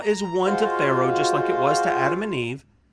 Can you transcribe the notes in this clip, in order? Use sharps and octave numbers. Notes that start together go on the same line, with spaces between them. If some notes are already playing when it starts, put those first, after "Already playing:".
A#5
G#3 F4 F#4 C5 F5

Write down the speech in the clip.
is one to Pharaoh, just like it was to Adam and Eve